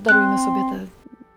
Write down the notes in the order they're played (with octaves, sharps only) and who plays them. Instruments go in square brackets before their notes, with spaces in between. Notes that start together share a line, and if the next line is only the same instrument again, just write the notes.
[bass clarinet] C4 [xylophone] F#6